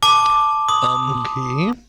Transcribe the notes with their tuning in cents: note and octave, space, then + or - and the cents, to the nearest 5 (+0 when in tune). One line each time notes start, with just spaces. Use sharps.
A5 -5 D6 +5
C6 +0 D#6 +0